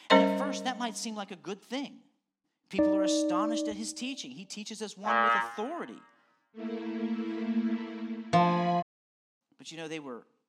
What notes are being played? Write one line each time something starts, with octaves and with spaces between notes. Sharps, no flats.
G3 C#4 A#4 C5 D#5 C6
D#4 D5
A#2
A3 A#3 E4
F3 G#5 B5